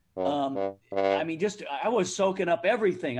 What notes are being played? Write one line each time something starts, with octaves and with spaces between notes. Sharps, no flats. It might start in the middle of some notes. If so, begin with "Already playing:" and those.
F#2
G2
G2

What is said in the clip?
Um, I mean, just I was soaking up everything.